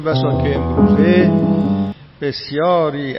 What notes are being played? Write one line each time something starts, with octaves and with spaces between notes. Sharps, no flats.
C3
E2
E2
G2 G#3
G2
E3
G2
G2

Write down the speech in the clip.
بسا که امروزه بسیاری